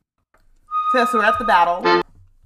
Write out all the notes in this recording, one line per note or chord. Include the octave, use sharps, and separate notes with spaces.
D#6
F3 A4